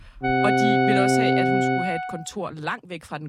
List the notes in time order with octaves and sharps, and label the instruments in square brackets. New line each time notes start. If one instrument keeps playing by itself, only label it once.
[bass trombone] C3 [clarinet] F#5